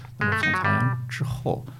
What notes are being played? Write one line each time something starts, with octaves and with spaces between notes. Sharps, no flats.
G#3
A3
D#4
F#3
G3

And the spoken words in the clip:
那么从朝阳之后。